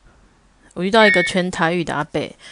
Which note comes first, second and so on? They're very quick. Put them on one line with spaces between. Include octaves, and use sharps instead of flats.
C#7 A#6 A6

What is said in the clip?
我遇到一个全台语的阿伯。